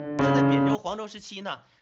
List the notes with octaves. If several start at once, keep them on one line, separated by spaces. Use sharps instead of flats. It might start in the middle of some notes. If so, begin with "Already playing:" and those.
Already playing: D3
C#3